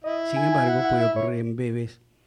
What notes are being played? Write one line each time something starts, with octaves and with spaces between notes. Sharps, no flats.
E4 D#5
G#5
G#5
F#5
F#5
E5
C#5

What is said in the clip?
Sin embargo, puede ocurrir en bebés